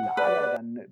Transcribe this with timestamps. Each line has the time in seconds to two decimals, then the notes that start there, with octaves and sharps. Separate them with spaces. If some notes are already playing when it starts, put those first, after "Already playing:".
Already playing: F#5
0.17 B4 D5